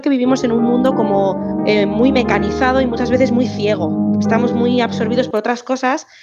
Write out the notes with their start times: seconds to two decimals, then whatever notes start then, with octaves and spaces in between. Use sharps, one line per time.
0.25 D3 F4 G#4
0.42 D2
0.58 G3 D#4 G4
0.75 D2
0.91 D3 D4 F4
1.08 D2
1.14 D4
1.25 G3
1.36 D#4
1.42 D2
1.58 D#3 D#4 G4
1.75 D#2
1.92 G#3
2.09 D#2
2.24 D#3 F4 G#4
2.41 D#2
2.58 G#3
2.75 D#2
2.91 D#3 G4 B4
3.08 G#2
3.25 G#3
3.41 G#2
3.58 D#3
3.75 G#2
3.91 G#3
4.08 G#2
4.24 D#3 G4 B4
4.41 G2
4.58 G3
4.74 G2
4.91 D#3 G4 B4